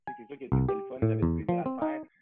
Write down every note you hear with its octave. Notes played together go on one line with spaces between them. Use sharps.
G#5
C2
G4
A2
E2
F3
C4
D#4